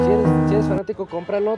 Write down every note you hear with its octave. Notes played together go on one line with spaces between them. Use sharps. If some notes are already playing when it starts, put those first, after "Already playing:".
Already playing: E2 B3
D#3